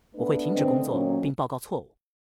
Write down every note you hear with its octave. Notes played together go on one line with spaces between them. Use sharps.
A3 B3 D4 B4
D3 C4 D#5
A#2 F#3 C#4